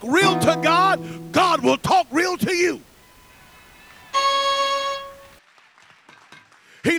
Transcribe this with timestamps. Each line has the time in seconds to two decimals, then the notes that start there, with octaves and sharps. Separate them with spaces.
0.21 E3 B3 D#4 F4
4.13 C#5 C#6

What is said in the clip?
real to God, God will talk real to you. He